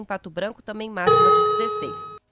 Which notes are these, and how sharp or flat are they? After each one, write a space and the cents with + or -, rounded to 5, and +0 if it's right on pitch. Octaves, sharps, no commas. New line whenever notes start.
G#4 +30